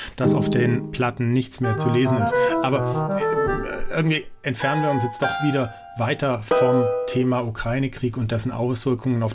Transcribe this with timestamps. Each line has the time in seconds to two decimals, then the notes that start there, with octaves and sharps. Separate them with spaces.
0.23 D#3 G3 G#3
1.64 G4
1.76 D#3
2.02 C3
2.19 A#3
2.31 B4
2.50 E4
2.69 B2
2.93 D#3
3.08 G3
3.20 A4
3.35 A4
3.48 G4
4.60 B4 G#5
5.22 F5 G5
6.51 B4 D#5 E5 G5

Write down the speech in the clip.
dass auf den Platten nichts mehr zu lesen ist. Aber äh, irgendwie entfernen wir uns jetzt doch wieder weiter vom Thema Ukraine-Krieg und dessen Auswirkungen auf